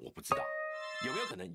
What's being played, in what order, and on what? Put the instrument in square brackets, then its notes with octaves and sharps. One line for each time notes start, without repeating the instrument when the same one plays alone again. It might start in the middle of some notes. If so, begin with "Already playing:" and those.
[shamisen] C#5 [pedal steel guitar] D#5 D#6
[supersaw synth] C6 E6 A6